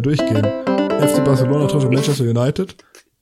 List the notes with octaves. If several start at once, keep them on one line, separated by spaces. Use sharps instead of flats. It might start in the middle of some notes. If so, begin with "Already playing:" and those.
C4 E4
D4
E4 C5
G3 C4
D4
E4 A4
D4
C4
C5
G3
A4
A3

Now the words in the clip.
durchgehen. FC Barcelona trifft auf Manchester United.